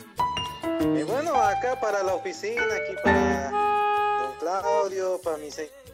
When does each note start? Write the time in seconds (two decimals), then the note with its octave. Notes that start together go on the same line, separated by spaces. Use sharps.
0.19 B5
0.37 F7
0.63 E4
0.80 D#3
1.35 G5
2.57 A4 F#6 C#7
3.05 E2 G3 A5 A6 A#6
3.52 G#4
4.64 A#4